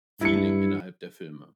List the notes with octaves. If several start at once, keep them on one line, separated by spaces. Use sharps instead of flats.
G2 E4 C#7